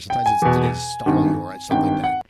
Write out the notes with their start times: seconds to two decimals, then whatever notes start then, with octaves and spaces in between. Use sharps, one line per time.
0.10 G5
0.26 G#5
0.42 E2 B2
1.06 G#1 G2 D#3
1.71 G#1 G2 D#3 G5
2.04 F#5